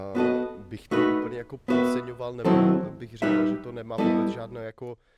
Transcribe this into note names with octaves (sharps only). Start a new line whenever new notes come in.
B3 F#4 A4 D#5
A3 D#4 F#4 B4
B3 F#4 B4 E5
D#3 F#3 C4 E4 A4
G3 D#4 G4 B4 E5
G3 B3 E4 A4 D#5